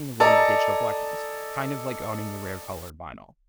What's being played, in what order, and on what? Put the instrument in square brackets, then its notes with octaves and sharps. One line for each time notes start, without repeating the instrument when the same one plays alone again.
[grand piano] A4 D5 D#5 G#5 A#5